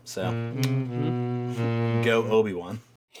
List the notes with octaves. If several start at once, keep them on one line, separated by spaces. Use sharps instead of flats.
A#2
C3
B2
A#2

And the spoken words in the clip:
So hmm go Obi Wan.